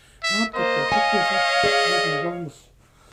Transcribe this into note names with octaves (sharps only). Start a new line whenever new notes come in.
E5
A#3 C5 D#5
C#5 F5 G#5
G#4 D5